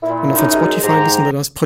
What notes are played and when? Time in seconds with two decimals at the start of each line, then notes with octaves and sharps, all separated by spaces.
0.03 A#2 E4
0.34 F#2 D#4
0.53 G#3
0.83 G#2 G4 C5 A#5